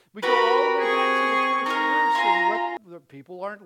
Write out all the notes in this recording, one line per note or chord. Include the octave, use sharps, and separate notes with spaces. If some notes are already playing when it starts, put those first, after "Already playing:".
F#4 G4 A#4 B4 B5
C4 G#4 C#6
D#4 A#4 A#5
F4 G#5 C6